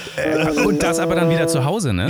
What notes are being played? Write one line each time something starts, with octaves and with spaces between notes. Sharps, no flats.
D#3
D3
E3
E3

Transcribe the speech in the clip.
Äh, und das aber dann wieder zu Hause, ne?